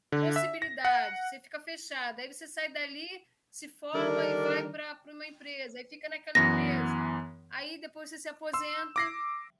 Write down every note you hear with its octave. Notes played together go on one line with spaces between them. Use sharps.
D3
E5
A#6
F#5
D3 D#3 G3 D4 A#4
F#2 E3 B3 A#6
C6 E6
D6 A#6 C7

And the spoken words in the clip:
possibilidades, você fica fechado, aí você sai dali, se forma e vai para uma empresa, aí fica naquela empresa. Aí depois você se aposenta